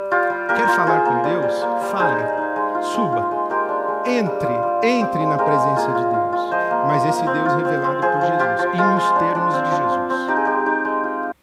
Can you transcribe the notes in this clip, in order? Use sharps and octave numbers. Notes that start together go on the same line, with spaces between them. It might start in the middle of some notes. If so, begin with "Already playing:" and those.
Already playing: G3
F4 G4
G3
A#3 G4 A#4
F4
F4 G#4 C5
A#3
G3
G3
A#3
G3
D#4 G#4 C5
D#4
D#4
G#3
F4
G#3
F4
G#3
G#3 G4 A#4
D4
G#3
D4
G3
F4
G3
G3
C4 G4
G#3
G#3 G4 A#4
G#3
A#3 F4 G#4
F4
F4
F4
F3 C5 D#5
A#3
A#3
A#3
C4
F4
C4
C4
F3 G#4 C5
F3
F4 G4
F3
G#3 F4
G#3
D4
D4
C4
F3
C4
C4
D#4 G4
G#4
G#3 G4
D#4 G4
G#3
F4